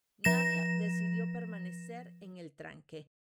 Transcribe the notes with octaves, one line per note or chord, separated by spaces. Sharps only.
F3 A#6 E7